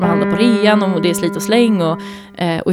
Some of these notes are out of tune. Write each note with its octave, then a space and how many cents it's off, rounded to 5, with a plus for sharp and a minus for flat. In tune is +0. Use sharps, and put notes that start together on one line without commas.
G3 +30